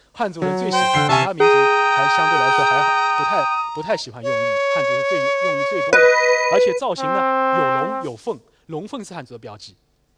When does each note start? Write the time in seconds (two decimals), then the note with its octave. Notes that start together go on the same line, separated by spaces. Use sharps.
0.42 F#3
0.73 C5 G5
0.94 D3 C7 G7
1.09 C3 C#4 E5 G#5 A5
1.40 G#4 G5 A#5 D#6
4.23 C#5
5.93 B4 D#5
6.99 C4